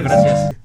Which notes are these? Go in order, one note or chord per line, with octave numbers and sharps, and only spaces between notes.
G5
G2 D3 D5 F5